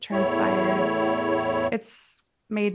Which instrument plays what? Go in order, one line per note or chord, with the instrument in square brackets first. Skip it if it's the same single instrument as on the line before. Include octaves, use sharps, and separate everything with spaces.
[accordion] E2 A2 E4 C#5